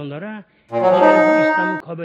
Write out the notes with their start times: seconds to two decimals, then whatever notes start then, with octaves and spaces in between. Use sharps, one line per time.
0.71 A#2
0.81 F#3
0.91 F3
1.01 D#4